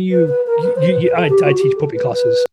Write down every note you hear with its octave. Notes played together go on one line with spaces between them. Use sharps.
B4
B4
A#4
B4
C5
B4
B4
A4
G4
F#4
G4
A4
B4
B4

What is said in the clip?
you, you, you I, I teach puppy classes.